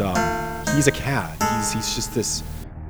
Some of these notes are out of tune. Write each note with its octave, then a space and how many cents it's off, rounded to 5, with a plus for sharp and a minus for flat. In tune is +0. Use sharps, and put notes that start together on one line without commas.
A3 +35 F4 +0
D#4 +0 C5 +25
G#3 +0 A4 +0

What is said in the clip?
Um, he's a cad. He's he's just this